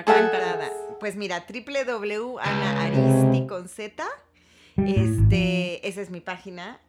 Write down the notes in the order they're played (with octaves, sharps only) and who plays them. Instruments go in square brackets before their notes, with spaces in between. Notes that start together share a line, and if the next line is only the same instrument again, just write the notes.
[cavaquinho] G#4 A4 E5 F#5
[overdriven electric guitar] C#2
[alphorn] C3
[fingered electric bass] G3
A2
G#1
F3